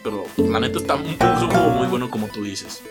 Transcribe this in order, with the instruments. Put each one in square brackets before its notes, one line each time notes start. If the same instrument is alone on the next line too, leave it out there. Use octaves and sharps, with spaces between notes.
[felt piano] F#1 A3 A4
[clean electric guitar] B1 A#2 [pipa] F#4 G5 [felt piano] A#4 E6
[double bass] F#3 [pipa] G3 F5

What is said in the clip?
pero la neta está un, juego muy bueno, como tú dices.